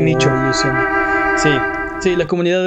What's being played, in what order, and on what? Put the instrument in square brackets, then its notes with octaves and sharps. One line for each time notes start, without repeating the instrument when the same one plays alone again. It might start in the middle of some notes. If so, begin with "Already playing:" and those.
[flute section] D#4 E4 G4